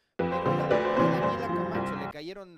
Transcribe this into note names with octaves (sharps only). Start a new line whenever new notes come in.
F2 B4
C5
D3 F3 C5
C5
D2 B4 D5
C5
C3 E3 C5
G2 C5
F3
C2